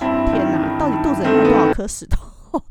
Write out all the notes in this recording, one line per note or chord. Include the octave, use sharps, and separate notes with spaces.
G2 C4 E4
D#3
D#3
G2
D#3 A3 C4
B3
D#3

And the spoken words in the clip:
天哪，到底肚子里面有多少颗石头？